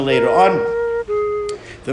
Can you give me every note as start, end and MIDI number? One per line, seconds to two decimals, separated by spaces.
0.09 1.01 70
1.08 1.53 68